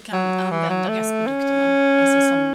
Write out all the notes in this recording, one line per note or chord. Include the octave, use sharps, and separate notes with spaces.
F#3
E3
F#3
A3
C#4